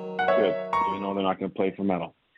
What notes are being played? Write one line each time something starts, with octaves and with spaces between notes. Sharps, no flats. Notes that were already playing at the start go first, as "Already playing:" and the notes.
Already playing: D#3 F#3
F#5
C#5 E5
A#5 C#6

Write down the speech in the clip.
good, even though they're not going to play for medal.